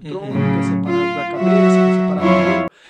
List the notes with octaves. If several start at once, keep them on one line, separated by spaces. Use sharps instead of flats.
A2 C#3 F#3
F4
F#3 F#4 E5
F2 F#3 E4 F4 C#5